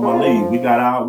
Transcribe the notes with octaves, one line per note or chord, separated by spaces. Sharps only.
G#3
C4
F4
A3
F3